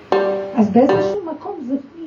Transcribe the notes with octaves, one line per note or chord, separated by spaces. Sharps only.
G3
G3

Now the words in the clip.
אז באיזשהו מקום זה,